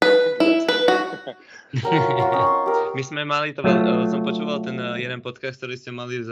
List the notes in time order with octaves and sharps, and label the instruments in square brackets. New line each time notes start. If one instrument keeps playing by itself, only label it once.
[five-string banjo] B4
E4
B4
F#4
[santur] F#3 A#4 G5
F4
F#3 F4 F#4 A#4
C#4 D#5 G5
C6 C#6
G4 A#4
[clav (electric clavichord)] F#3 A3 F4